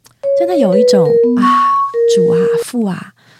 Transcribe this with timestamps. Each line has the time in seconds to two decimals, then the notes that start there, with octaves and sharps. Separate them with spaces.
0.23 C#5
0.51 C#5
0.73 B4
1.05 A#4
1.23 B3
1.42 C#6
1.94 A#4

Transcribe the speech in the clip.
真的有一种啊，主啊，父啊，